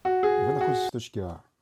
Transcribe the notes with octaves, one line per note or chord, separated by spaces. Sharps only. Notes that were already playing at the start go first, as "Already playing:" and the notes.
F#4
G#4
F#4